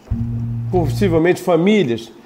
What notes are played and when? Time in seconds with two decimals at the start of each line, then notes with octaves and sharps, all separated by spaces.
0.11 A#2
0.74 A#1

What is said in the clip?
possivelmente famílias